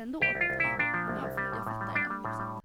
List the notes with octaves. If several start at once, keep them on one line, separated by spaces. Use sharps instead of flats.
C2 G4
C2
F4
C2
A#2 E4
A#2 D4
F3
C2
C2
G3
A2
A2
G3
G3 D4
G3
A2
G3